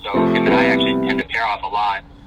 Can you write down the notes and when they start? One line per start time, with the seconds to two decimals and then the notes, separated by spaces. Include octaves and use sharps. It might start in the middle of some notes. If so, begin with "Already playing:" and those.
0.14 C3 F3 A3
0.46 C3 G3 B3 E4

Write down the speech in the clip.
So him and I actually tend to pair off a lot.